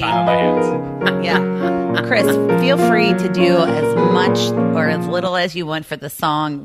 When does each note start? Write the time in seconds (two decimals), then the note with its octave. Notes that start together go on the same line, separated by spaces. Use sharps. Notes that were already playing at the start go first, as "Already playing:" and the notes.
0.07 A#5
0.12 F3 F5 G#5
0.27 B4 D#5
0.41 B3 D#4 G#4 B4
0.57 A#4
0.71 C#3 G#4
1.01 F#3 C#4 A#4
1.31 F#3 A#4
1.60 C#4 F4
1.89 A#2
2.19 G#3 C#4
2.49 F3 A#4
2.78 A#3 F4
3.08 F#3
3.38 C#4 F4
3.67 A#2 A#4
3.82 A#4
3.96 F#3 B3 G#4 B4
4.11 G#4
4.27 A#2
4.57 F3 A#3 C#4
4.86 F3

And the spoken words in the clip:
of time on my hands. Yeah, Chris, feel free to do as much or as little as you want for the song.